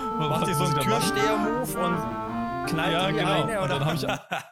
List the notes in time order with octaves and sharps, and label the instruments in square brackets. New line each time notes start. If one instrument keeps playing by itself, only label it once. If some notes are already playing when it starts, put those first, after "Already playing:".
Already playing: [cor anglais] A4
[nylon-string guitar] A#3
A3
F3
G2
A2
C3
[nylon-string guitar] A#2 [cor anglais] A4
[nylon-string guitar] C3
[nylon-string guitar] D3 [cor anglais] G4
[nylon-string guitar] C3
[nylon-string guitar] D3 [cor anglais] A4
[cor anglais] F4
D#4
[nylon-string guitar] D#3
G3
[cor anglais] A#3
[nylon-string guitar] G3
[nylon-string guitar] A2 [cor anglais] A3
[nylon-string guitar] A#2
[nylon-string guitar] A2 [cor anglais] A3
[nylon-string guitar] A#2 [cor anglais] F4
[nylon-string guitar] C3
[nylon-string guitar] D3 [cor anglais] G4
[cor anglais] A4
[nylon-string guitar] D#3 [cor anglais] G4
[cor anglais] G4
A4
[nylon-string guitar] G2 [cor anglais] A4
[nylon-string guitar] A2
[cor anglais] D#4
[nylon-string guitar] A2 [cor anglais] D4
[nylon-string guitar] C3